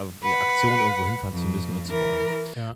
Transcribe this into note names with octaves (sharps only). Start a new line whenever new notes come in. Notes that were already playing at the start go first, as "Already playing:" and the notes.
B4 F#5
F2
E3 A#4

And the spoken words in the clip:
äh, Aktion, irgendwo hinfahren zu müssen oder zu wollen. Ja.